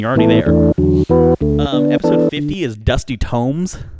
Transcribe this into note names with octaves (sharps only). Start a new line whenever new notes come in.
A2 E3 B3 E4 A4
E2 E3 A3 D4
E2 D3 F#3
E2 E3 B3 F#4 B4
D2 D3 A3
D3 B3 D4
E3 B3 D4 A4
D3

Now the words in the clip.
You're already there. Um, episode 50 is Dusty Tomes,